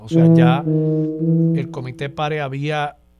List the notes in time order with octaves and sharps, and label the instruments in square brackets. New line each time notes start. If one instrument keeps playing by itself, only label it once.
[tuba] E3
D#3
E3